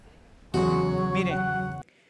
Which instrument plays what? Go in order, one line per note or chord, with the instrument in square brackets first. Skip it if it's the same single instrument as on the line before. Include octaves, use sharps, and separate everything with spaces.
[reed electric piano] E2 C#3 C#6 [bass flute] F#3 [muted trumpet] G#3 [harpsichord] F#4
[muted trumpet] C#5
F#5